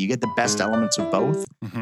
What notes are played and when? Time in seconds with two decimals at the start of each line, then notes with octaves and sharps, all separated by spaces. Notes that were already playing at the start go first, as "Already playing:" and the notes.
0.23 B5
0.44 G#2
0.60 F#6
0.73 D5
0.99 E4
1.18 G3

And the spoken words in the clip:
You get the best elements of both Mhm.